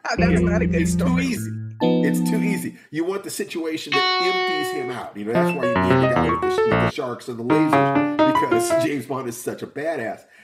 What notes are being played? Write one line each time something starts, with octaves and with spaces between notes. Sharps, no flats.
A1 E2 A2 F3 G3
A2
F3 B3 D#4 A5
F#4
F3
E7
C#5
F#2
C3
D#5
E2
C#6
F#4
A4
A#1
D#3
C#3
D4
D#4
B5
F4
E4